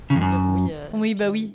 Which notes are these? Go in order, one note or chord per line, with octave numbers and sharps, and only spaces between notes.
C#3
F2
F#2